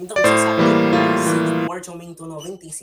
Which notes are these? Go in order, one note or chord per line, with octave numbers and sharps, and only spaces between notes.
D5
A2 C5
E3 G3 A#3
A2 F4
E3 G3 A#3